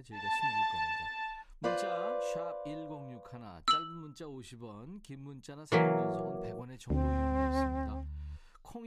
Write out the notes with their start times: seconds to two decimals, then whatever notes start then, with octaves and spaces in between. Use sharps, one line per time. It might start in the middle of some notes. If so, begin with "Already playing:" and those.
0.16 A5
1.64 F4 B4 C5 D5
3.68 E6 F#7
5.72 E3 F#3 A#3
6.90 D2 C4